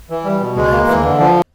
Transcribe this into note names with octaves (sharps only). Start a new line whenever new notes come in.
E3
G3
B2
G#3
A#3
E3
D3
F3